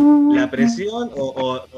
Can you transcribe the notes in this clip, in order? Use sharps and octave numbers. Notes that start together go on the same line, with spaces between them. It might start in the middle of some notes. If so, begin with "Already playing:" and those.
Already playing: D4
A#3